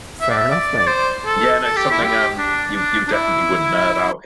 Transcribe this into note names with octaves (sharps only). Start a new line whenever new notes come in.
E5
D5
E5
D5
D5
C5
A4
A4
G4
E4
G4
D4
D4
D4
E4